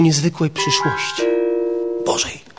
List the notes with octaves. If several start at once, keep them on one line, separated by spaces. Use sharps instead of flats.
G4 B5 B6
G#5 C6 F6 G6 G#6
E4 F4 A#4 D5